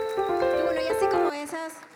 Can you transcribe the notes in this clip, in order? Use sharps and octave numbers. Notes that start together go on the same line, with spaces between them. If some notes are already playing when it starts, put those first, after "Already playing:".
Already playing: A4 C5
G4
F4
C5
D5
C5
C5
A4
G4
F4